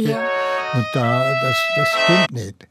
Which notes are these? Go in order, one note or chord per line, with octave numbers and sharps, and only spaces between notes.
A3 D#4 F#4 C#5
D#5
E5
A3 C4 D#4 E5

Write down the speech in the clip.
Ja. Und da, das, das stimmt nicht.